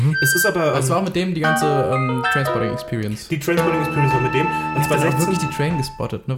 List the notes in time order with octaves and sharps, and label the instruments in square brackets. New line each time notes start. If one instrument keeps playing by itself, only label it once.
[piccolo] G6
[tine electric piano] A#3 D#5 G5 C#6 F#6 G6
G4 D#5
D#6 C7
A#4
F#5 E6 G6 A6
F4 B4 D#5
[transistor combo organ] D#2 E6 [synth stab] E3 [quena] A5